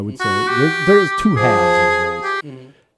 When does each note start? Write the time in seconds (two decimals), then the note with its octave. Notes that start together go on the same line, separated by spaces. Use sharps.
0.20 F#4
0.49 G4
1.36 F3 G#4
2.24 G4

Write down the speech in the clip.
would say there's there's two halves of the race,